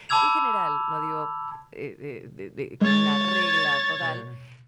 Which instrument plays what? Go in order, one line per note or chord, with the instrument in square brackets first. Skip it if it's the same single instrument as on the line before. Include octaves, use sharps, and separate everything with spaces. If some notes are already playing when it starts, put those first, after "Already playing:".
[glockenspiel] A5 B5 D6 E6 G#6 F7
[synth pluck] G#3 [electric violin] C#5 A6